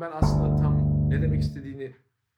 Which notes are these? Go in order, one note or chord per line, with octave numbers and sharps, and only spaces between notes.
G1 D2